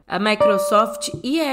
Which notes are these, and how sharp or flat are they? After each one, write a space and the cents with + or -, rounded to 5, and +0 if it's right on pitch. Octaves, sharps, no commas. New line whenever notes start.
D5 +0 A#5 +15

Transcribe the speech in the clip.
A Microsoft e a